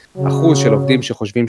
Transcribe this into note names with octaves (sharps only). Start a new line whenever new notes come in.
C#3 F#3